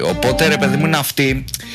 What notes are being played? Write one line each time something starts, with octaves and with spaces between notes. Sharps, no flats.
D4
C4
G3
F3
G3